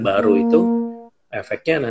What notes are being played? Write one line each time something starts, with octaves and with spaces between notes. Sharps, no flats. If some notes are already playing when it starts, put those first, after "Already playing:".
A#3